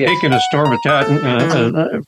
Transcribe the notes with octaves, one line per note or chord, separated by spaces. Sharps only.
B5
F#5
A#5
D#6
A4
E3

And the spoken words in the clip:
yes. taken atorvastatin uh, uh,